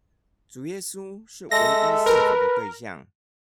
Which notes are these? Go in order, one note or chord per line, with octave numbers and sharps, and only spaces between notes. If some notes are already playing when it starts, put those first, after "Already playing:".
G#3 A4 E5 A#6
A#4 B4